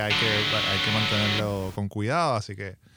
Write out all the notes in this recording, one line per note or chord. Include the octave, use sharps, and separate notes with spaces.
D3 F#3